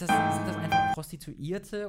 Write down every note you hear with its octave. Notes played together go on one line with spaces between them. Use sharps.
G#2 E3 A3 G5
G5